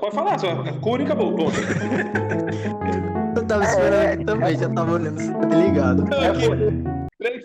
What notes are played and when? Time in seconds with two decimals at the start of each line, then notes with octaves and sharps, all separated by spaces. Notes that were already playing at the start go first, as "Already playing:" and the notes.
0.13 G#3
0.30 D#3
0.47 C3
0.63 D#3
0.80 G#2
0.96 F#3
1.02 D#5
1.13 A3 C#5
1.30 F#3
1.46 G#3
1.64 G#2
1.81 G#3
1.98 G#3
2.14 G#2 A4
2.32 E3
2.48 G#2
2.65 G#3
2.81 F#2 G#4
2.99 E3 G#4
3.15 A3 F#4
3.33 F#2
3.48 E2
3.66 C#3
3.82 E2 E4
3.99 E2
4.17 D#3
4.33 C3
4.50 C3
4.67 A3
4.83 G#2
5.01 D#3
5.17 A3 E4
5.29 F#4
5.35 A3
5.40 E4
5.51 G#3 E4
5.68 F#2
5.84 F#2
6.02 G#3
6.18 E2 E4
6.36 C3
6.52 E2
6.69 E2
6.85 C#3 F#4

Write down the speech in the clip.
pode falar, só é cura e acabou. Bom. Eu tava esperando aqui também, já tava olhando se tá ligado. Aqui, três